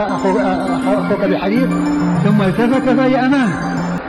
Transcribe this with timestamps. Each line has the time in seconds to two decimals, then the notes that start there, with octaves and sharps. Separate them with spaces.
0.08 C4 C6
0.18 C4 A5
0.29 C6
0.38 C4
0.53 C4
0.60 F6
0.67 C4 D6
0.82 C4 F6
0.98 F3
1.12 F3
1.26 D4
1.42 D4
1.56 F3 G6
1.70 D4 D6
1.86 D4 A5
2.00 F3 A5
2.15 D3 D6
2.29 D3 G6
2.44 D3 F6
2.54 G6
2.59 D4 F6
2.73 D3 D6
2.88 D4
3.04 D4
3.18 D4
3.32 F3 C6
3.43 D6
3.47 C4 C6
3.62 F3 G5
3.77 F3 A5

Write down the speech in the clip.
أخوك بحديث ثم التفت فهي أمانة